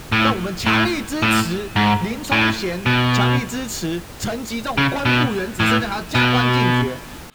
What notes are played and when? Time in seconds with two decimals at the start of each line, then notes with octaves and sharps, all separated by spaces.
0.12 A2
0.66 A2
1.22 A2
1.76 G#2
2.32 A2
2.86 B2
4.78 C#3
5.05 B2
5.60 A2
6.15 B2